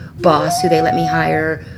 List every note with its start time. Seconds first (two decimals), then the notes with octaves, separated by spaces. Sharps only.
0.19 F4
0.29 F#4
0.38 C5
0.47 F5
0.57 F#5